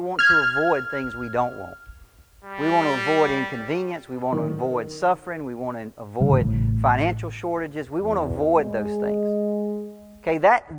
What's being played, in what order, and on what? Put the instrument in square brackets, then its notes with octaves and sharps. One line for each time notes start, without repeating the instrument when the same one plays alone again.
[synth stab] F6 G#6
[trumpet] G3
[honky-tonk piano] D#3
[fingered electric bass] C#3 G3
A1 A2
[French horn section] E2
G#3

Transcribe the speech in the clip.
want to avoid things we don't want. We want to avoid inconvenience. We want to avoid suffering. We want to avoid financial shortages. We want to avoid those things. Okay, that